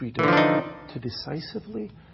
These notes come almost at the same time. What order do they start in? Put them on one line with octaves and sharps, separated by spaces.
E3 D3 F3 D4 D#4